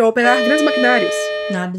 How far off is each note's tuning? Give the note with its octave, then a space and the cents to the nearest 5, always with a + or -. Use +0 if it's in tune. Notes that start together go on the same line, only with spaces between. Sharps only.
A4 -40 D#5 -40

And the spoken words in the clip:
ou operar grandes maquinários, Nada